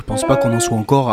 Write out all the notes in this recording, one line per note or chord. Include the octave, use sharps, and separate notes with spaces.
C4
E4
C#4
F4